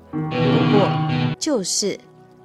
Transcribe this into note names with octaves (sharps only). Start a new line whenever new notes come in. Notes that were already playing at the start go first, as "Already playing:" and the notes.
D#3
B2 E3
C#3
D#3
D#3
B2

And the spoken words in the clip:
不过就是